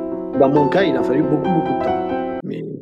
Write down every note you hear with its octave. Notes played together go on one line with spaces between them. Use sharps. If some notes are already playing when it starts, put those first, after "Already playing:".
Already playing: F#3 C4 E4
F#3
C4
F#3 A5
E4
F#3
C4
F#3 G5
E4 G5
E5
F#3 F#5
C4 G5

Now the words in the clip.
Dans mon cas, il a fallu beaucoup, beaucoup de temps. Mais